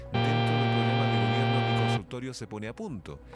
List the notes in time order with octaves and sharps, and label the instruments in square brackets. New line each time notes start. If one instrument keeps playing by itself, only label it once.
[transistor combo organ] A#2 G4